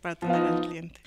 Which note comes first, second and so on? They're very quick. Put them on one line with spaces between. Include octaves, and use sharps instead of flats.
F3 B3 F4 D#4